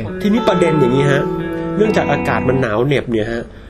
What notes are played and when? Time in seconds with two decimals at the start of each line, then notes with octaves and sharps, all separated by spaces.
0.08 F#3
0.37 A4
0.52 F#3
0.67 A4
0.97 E3
1.40 E3
1.84 F#2 B3
2.29 F#2